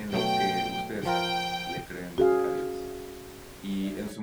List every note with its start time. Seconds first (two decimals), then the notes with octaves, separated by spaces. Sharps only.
0.12 B2 F#3 A3 G5
1.05 F3 F4 A#4 G5
2.18 C#4 F#4 G#4 F5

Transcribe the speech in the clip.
en lo que ustedes hacen, le creen a Dios. Y en su